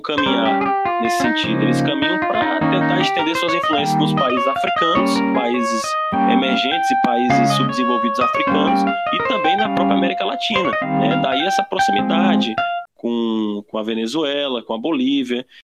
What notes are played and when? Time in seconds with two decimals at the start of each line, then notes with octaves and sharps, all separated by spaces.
0.18 C5
0.26 G3 C#4 A#4
0.46 G4
0.61 G#4
0.66 G4
0.85 F4
1.05 F4
1.20 C#4
1.24 D#4
1.44 C#3 F3 A#3
2.02 D#4
2.22 F4
2.35 F4
2.42 D#4
2.61 D#3 A#3 C#4 D#4
2.81 D#4
3.00 G4
3.19 A#4
3.35 C5
3.48 C#5
3.64 D#5
3.73 F5
3.78 D#3 G3 A#3 G5
4.17 D#5
4.30 D#5
4.37 C#5
4.56 F5
4.67 F5
4.76 D#5
4.95 G3 A#3 C#4 C#5
5.16 A#4
5.35 G#4
5.54 C#5
5.84 D#5
6.12 G3 A#3 C#4 G5
6.42 F5
6.72 G5
7.30 C#3 G#3 C#4 F5
7.50 D#5
7.69 C#5
8.21 D#5
8.35 C#5
8.47 G3 A#3 C#4 C5
8.67 G5
8.87 F5
9.07 D#5
9.20 A#4
9.25 C5
9.44 G5
9.59 G5
9.65 G3 C#4 F5
10.56 C5
10.65 C#5
10.73 D#5
10.82 D#3 G3 C4 F5
11.11 F5
11.32 F5
11.40 G5
11.79 G5
11.99 F3 G#3 C4
12.58 F5